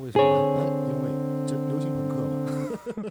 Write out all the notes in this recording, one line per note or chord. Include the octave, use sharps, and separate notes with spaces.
D3 C4 G#4 C#5